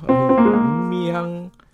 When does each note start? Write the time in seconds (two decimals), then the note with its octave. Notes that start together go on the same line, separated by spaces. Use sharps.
0.09 C4
0.29 C4
0.38 A#3
0.45 G#3
0.53 A#3